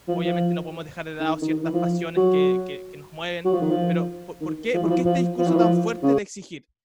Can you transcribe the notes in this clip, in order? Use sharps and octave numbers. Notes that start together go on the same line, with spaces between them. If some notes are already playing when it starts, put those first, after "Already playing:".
F3
F3
D#3
D#3
D#3
E3
F3
F#3
F#3
F3
D#3
F3
D#3
F3
E3
F3
F3
F3
E3
F3
C#3